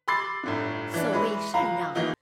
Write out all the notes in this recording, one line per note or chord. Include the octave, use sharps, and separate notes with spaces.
B5 C6 D6 E6 A6 C7
G1 A2 D3
E3 D4
E3 G#3 B4 C#5
F#1 F4 F5 A#5 B5
D#3 E3 A#3 D#4 F4